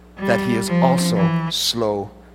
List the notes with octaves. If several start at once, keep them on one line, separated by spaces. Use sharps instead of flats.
G3
F3
E3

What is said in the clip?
that He is also slow